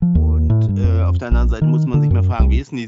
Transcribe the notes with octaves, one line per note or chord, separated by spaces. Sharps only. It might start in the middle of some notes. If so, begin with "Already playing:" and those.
F3
D#2
A2
G2
F2
A#1
D#3
D3
F#2
C2